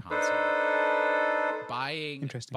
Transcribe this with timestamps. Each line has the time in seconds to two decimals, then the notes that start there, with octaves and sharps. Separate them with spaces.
0.10 D4 D#4 A4 B4 C5